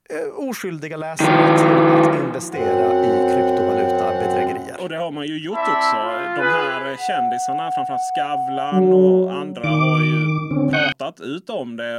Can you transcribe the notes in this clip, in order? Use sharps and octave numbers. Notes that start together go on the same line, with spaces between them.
D#3 F3
F#2 C4 F#5
C4 E4 D5 E5 A5 B5
F4
G#4 B4
F#5
F#3
D#3 D6
D3 C4 C#4
F#5 C#6 D#6 F#6 G6